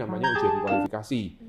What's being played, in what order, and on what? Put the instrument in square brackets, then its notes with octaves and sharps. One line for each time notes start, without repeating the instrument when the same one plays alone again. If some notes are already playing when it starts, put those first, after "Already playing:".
[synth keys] F#3
A#5 G6 G#6
G4 G#4 A5
[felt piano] D4 F5 E7